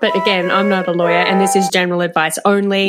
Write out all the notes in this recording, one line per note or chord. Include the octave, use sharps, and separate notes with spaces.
E5 B5
C#5
A4 B4 C5 D#5
G5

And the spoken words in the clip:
But again, I'm not a lawyer and this is general advice only.